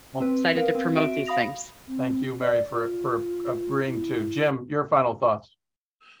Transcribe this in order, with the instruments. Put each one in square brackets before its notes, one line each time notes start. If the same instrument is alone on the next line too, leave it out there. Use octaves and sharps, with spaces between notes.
[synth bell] C4 B4
B3 A#4 B4 F5
C4
F#4 E5 D7
F5 B5 D#6 A#6 F7
[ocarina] C4
D5
F4
E4